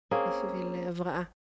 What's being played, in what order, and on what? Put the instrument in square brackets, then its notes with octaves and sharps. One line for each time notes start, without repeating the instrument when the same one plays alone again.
[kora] A#3 C4 C#4 G#4